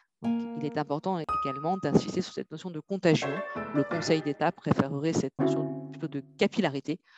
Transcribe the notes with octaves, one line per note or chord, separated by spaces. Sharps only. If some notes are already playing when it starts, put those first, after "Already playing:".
A#3 F5 G#5
D#6
D4 F#4 A4 C5 C#5 E5
D5 C#6 A6
F1 E2 G#3 A3 E6 D7
D5
B1 G#2 F4 D6 A6
D#4 G4 G#4
D3 C4 C#4 E4 F#4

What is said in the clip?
il est important également d'insister sur cette notion de contagion. Le Conseil d'État préférerait cette notion plutôt de capillarité.